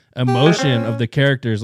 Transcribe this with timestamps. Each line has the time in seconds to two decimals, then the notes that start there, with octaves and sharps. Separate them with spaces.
0.28 G4
0.46 G#3 A3
0.59 C4 C#4